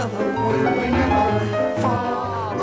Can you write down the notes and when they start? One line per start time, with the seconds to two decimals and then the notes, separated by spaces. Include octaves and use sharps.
0.20 C4
0.36 A#5
0.50 C3
0.66 F#5
0.92 F2
1.11 G#5
1.28 G#3
1.53 D#5
1.76 A2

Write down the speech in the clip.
other. We'll be never far